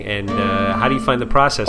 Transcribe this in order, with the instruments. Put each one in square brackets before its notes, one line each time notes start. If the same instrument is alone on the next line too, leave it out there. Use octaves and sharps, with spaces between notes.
[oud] A3 A#3 [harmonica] D5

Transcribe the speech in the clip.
And uh, how do you find the process?